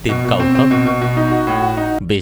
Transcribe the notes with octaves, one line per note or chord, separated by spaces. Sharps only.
B2
B2
C4
C4
B2
B2
B2
D#4
F#4
A2
F#4
D#4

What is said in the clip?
tìm cậu không? Vì